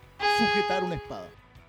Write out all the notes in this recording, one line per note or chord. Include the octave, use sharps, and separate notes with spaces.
G#4